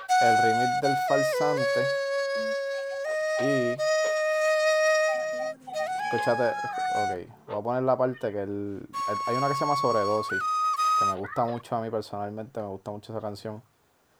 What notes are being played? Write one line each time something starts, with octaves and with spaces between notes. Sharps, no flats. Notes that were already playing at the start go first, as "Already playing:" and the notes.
F#5
F#5
D#5
B4
C#5
D#5
D#5
D#5
F#5
G#5
F#5
C#6
F#6
D#6
C#6
D#6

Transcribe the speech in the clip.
el remix del falsante. Y. Escúchate, ok, voy a poner la parte que el, el- hay una que se llama Sobredosis, que me gusta mucho a mí personalmente, me gusta mucho esa canción.